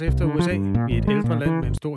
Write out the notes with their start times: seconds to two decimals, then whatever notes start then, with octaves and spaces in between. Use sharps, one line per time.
0.08 C2
0.23 D3
0.39 F3
0.51 G2
0.75 A#2
0.91 A1
1.07 G#3
1.24 A#2
1.46 E3
1.63 G1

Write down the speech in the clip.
efter USA? Vi er et ældre land med en stor